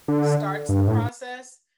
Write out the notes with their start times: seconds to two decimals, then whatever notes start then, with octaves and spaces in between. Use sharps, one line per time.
0.08 D3
0.69 G2
0.88 A2